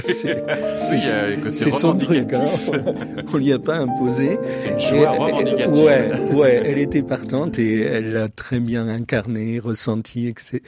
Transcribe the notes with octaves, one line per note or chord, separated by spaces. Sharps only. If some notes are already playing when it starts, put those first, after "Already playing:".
A3 A#4
D5
D3
D5
A3
D#5
D#2 F5
D3
D#2
A3
C4
C4
A3 G5
C4
D#2
D2
G3
D2
C3 G5
A#4
A#3
C5
C3
C5
D2 D5
D#5
A#3
G5
D2
D#5
A#3 D5
C5
A#3
A#4
D2
A3 G4
G4
C4
A4
C4
F4
A2
A2
A3
A3
A2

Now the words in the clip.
c'est son truc. Hein. On lui a pas imposé. C'est une joie revendicative. Ouais, ouais, elle était partante et elle l'a très bien incarné, ressenti.